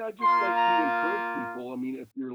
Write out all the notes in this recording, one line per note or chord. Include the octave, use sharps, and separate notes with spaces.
A#3 F4 C6
A#5